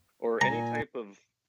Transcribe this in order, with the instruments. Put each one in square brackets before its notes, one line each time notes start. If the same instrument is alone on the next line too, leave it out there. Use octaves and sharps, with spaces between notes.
[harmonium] A#2 G#5 [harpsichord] A#5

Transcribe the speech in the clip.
or any type of